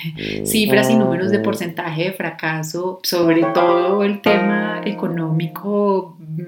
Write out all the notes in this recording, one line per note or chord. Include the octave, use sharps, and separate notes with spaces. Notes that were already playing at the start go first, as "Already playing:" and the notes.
G#1
C3
A2
E4 C5
A4 C#5 G5
F5 G5 B5 D6 D#6
G4 B5 D6
C5 F5 G5
F3 D#4 A#4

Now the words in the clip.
cifras y números de porcentaje de fracaso, sobre todo el tema económico,